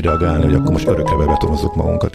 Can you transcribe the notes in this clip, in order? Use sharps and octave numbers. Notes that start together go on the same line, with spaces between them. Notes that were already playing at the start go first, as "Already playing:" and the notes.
E6
D3
C#3
D#3
C5
B5
G#5
G#4
D5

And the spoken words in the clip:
reagálni, hogy akkor most örökre bebetonozzuk magunkat,